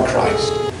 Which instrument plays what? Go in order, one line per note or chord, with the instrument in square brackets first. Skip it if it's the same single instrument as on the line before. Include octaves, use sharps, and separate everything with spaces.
[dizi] G#4 [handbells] A4